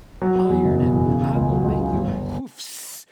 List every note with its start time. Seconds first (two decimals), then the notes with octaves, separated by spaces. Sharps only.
0.22 F#3
0.36 F#3
0.49 E2
0.64 F#1
0.78 B2
0.92 E2
1.06 C#3
1.21 C#3
1.35 C#2
1.50 F#3
1.64 C#2
1.79 C#3
1.93 G1
2.07 G1